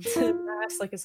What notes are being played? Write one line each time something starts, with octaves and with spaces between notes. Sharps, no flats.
A#4
E4
F4